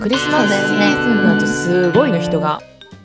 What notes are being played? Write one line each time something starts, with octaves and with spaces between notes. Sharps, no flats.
B2 D3 C6 F#6
F3 D4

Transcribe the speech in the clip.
クリスマスシーズンになるとすごいの人が、